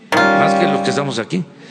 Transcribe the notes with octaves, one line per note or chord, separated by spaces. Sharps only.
D#3 G3 C#4 F4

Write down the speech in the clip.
Más que los que estamos aquí.